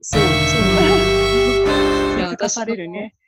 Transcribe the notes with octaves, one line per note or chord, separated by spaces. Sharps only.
E1 D3 D#3 D4 E5 F5 C#6
G1 F#3 G4
C#2 D4 A4 C5 D#5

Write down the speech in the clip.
そう、そうなんだ。いや気づかされるね。